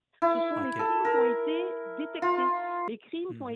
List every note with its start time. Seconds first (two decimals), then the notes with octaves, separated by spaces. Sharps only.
0.22 E4
0.79 A4
1.05 A#4
2.22 F4